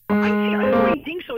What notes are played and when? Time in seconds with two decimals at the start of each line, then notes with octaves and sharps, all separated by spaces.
0.10 G#3
0.63 C4
0.73 A#3